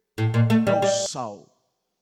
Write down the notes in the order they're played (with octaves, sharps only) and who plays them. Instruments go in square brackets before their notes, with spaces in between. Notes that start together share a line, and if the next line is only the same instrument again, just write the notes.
[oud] A2
A#2
A3
G3
G3